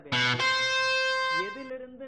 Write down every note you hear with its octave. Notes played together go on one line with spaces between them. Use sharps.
B2
C5